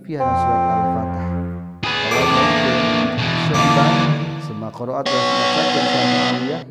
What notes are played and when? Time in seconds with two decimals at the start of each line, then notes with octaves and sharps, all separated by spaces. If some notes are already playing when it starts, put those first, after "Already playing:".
0.20 F2 C4
1.84 G#4 B4
2.11 E2 A2 D6
2.32 A#3 D4
3.18 B2 E3
3.54 D#2 D3 E3 A#3
5.06 B3 C#5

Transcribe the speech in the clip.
pihana surat Al-Fatah Kala nyaurkeun Syu'bah summa qara'a telah macakeun sa Muawiyah